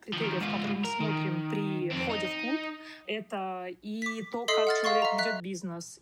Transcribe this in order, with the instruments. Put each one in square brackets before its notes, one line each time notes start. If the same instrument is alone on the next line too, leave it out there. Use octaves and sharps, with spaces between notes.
[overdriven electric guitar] D#3 F3
G#2 F4
A#4
D#3
F2 C4
D#4
[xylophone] D6 B6
A4 D#5 E5 C6 D#6 C7
F#5 F6 A6
D#5 F5 C6 C#6 A6
E5 A#5
E5 F#6 B6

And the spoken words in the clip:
критериев, которые мы смотрим при входе в клуб. Это и то, как человек ведет бизнес,